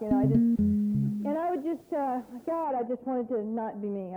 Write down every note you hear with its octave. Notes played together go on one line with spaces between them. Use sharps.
C4
C#3
A#3
F2 G#3
C#3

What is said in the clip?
You know, I just and I would just uh, God, I just wanted to not be me.